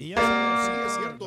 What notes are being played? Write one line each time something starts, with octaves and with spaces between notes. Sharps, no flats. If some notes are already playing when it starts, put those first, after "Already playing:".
A#3 A#4 D5 F#5